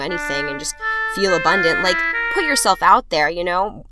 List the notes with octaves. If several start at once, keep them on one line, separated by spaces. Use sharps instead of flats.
D4
A4
C5
F4
E4
A#4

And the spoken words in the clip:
anything and just feel abundant. Like put yourself out there, you know?